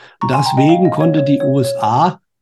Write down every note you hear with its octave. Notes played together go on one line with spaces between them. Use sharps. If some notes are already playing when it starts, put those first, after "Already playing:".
A#5 C#6
G#5 C6
G5 A#5
D#5 G5
F5
D#5
C#5
C#5
C#5
C#5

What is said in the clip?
Und deswegen konnte die USA